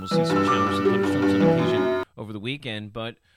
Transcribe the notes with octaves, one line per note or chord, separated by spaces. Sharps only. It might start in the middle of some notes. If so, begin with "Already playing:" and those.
Already playing: E6
E3
G2
E6
G2 D6
G2
G3
G2
G2
E3
F#2
F#2